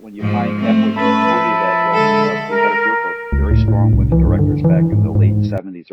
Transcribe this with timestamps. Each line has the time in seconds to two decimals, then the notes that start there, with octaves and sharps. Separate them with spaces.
0.20 G#2 F3
0.59 A3 C4
0.96 C#4 B4 E5 A5 B5
1.28 F3
1.94 D3 G#3 A4
2.48 A#4
3.32 C#2
3.51 A2
3.68 A2
3.93 C2
4.12 E3
4.27 G2
4.39 D3
4.64 E3
4.92 G#2
5.15 G#2